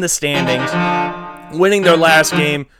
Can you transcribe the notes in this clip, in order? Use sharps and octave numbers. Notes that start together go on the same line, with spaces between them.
F3 G#3
D#3 G3
C3 D#3
D3 F3
F3 G#3
D#3 G3
D3 F3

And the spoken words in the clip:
the standings, winning their last game.